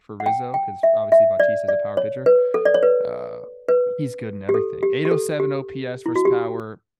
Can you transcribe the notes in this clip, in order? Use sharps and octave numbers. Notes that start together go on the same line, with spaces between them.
F#5
G5
G5
E5
E5
D5
D5
C#5
B4
A4
D5
C#5
B4
B4
G4
A4
G4
G4
A4
G4
E4
F#4
G4